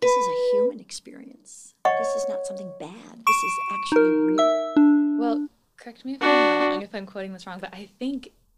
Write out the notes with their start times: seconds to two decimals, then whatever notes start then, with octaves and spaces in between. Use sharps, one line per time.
0.02 B4
1.85 C#5 D#5 F#5 C#6
3.27 C#6 D7 E7
3.92 D#4 A#4
4.38 E5 E6
4.77 D4
6.21 D4 F#4